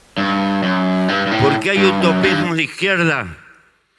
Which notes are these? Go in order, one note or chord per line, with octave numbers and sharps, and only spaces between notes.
G2
F#2
G2
G2
A2
G2
F#2
G2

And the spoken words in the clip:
porque hay utopismo de izquierda,